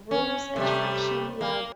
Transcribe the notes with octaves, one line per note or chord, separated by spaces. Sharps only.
C#4
C3 G3 A3
A#3